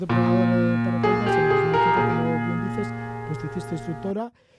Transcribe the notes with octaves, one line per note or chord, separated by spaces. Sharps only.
A#2
G#4
G4
G#4
A#4
A#2 G#4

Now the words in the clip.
de plegador de paracaídas, en el 2005, como bien dices, pues te hiciste instructora